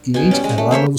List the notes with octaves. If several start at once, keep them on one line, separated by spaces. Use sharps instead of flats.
B2 G#5
G3 C#4
G#3
A3
A#3 C5 C#5 E5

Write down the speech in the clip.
cliente, cara, lá no Novo